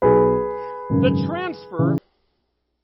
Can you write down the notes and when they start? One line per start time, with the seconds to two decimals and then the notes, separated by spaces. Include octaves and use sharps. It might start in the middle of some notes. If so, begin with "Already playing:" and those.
0.02 B1 B2 G#4 B4
0.90 G#1 F#2 C#3
1.79 C#3 E3